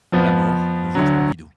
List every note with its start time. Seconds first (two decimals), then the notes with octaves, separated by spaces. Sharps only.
0.12 F2 F3 B3
0.95 D2 D3 F#3